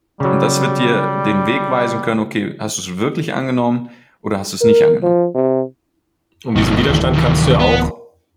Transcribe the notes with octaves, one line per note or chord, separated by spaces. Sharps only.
C#3 F#3 G3
A#4
F3
C3
G1 F2 B2 D#3 F3
D1 D2 E3
C2 D#3
B3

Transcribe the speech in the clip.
Und das wird dir den Weg weisen können, okay, hast du es wirklich angenommen oder hast du es nicht angenommen? Und diesen Widerstand kannst du ja auch